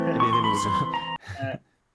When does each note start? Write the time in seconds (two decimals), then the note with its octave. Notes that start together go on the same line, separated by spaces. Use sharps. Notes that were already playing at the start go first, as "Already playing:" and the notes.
Already playing: E3 A3 C4
0.20 C#6
0.33 C6
0.44 B5
0.57 C6
0.94 A#5